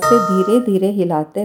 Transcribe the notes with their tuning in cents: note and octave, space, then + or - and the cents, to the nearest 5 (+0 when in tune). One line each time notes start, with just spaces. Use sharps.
A#4 -40 D#5 +0